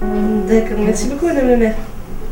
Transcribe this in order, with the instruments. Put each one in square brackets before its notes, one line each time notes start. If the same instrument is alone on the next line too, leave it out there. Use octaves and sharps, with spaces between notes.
[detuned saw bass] G#3 [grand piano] F#4
[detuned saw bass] F#3
G#3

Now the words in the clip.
D'accord, merci beaucoup Madame le maire.